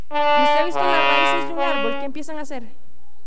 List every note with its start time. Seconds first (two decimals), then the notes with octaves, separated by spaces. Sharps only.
0.12 D4
0.74 C#3
1.57 C#4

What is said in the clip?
Y usted ha visto las raíces de un árbol, ¿qué empiezan a hacer?